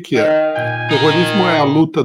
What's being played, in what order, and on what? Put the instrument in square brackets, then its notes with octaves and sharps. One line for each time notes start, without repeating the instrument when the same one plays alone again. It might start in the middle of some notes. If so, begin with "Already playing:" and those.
[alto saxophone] D#3 [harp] D#5 F5
[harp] A#2 G5 [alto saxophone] G#5
[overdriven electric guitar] D#4 A#4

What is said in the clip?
que é? Terrorismo é a luta